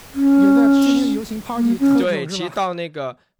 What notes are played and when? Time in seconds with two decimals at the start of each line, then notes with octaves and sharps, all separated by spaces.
0.14 C#4
1.56 A#3
1.80 C#4